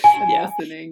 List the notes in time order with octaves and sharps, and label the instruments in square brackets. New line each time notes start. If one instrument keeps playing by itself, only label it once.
[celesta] G#5